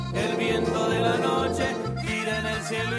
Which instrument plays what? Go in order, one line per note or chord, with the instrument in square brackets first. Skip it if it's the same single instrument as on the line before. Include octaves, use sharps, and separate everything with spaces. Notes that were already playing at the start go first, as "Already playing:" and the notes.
[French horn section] A2 C#3 F3 F#3 A#3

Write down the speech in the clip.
El viento de la noche gira en el cielo